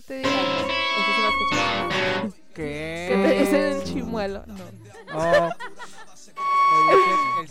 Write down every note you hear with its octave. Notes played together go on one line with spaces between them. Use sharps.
G#2 C#4 E4 C5
E4 C#6
G2 A#2 D4
G2 B2 F#3
G3
C#5
F2
C#6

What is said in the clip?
te Ay, no. Eso se va a escuchar como el bus. ¿Qué? ¿Qué te dicen el chimuelo? No. Oh, me dicen el